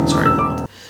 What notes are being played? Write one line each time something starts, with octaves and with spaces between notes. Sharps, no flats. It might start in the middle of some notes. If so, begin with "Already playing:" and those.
Already playing: E1 D2 C#3 E3
D6
E6
D6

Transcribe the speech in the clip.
Sorry, world.